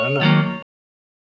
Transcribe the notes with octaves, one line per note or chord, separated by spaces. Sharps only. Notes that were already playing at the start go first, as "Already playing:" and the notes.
Already playing: C#5
D#3 F#3 A#3